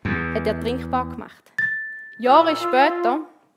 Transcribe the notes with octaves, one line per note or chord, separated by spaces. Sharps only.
E2
A6
A#2 E6
F4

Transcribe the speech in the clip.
hat er trinkbar gemacht. Jahre später